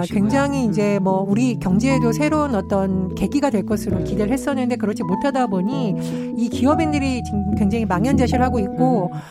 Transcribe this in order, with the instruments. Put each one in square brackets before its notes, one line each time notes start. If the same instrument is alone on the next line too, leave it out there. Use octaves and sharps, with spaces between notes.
[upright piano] D#2
D#2 A5
E3
G#3
E3
G#3
C#3
E3
D#2
D#3 B5
A3
E2
A3
E2
E2
A3
A3
A2
B1
B1
B3
B3
A2
B3
B3
B5
G#3 A5
B3
G#3
E3
B3
B3
B3
F#2
D#2 F#5
E1
D#3
E1
E1
E1
D#3
E1
B3 F#5
B3
B3
D#3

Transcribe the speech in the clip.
계시고요. 굉장히 이제 음. 뭐 우리 경제에도 새로운 어떤 계기가 될 것으로 음. 기대를 했었는데 그렇지 못하다 보니 이 기업인들이 지금 굉장히 망연자실을 하고 있고 음.